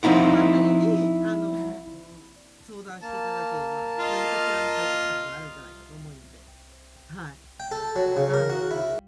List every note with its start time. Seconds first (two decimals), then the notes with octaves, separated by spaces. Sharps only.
0.03 F3 C4 D#4 E4 F#5
3.02 A#3 A5
3.99 F4 D#5 F6
7.60 G5
7.71 A4
7.96 F#3
8.17 C#3
8.34 A#4
8.50 F#4
8.71 E4